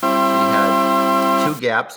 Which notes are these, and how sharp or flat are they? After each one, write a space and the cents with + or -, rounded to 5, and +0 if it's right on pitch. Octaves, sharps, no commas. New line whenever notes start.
G3 +0 C4 +30 E4 +35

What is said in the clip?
So you had two gaps.